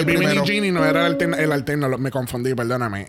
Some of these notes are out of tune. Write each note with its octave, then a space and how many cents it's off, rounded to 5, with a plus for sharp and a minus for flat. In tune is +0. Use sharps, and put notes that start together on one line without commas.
C#4 +20
C#4 +5